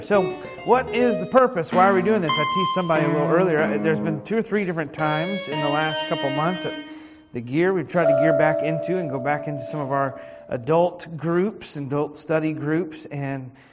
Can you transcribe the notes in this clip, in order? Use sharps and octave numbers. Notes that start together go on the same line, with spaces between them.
F#4
D4
C5
F5
D#2
G#4
D#5
A#2
C6
E3
G#2
C#5
D#4 D#5
D5 E5 F5 F6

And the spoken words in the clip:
So, what is the purpose? Why are we doing this? I teased somebody a little earlier. There's been two or three different times in the last couple months that the gear we've tried to gear back into and go back into some of our adult groups, adult study groups, and